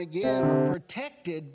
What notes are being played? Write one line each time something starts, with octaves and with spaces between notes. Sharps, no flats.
C3 C4
D3